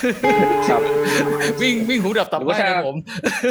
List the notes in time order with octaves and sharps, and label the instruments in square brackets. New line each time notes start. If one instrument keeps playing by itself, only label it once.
[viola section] D3 [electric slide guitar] G#4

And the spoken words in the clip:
ครับวิ่งวิ่งหูดับตับไห้นะผม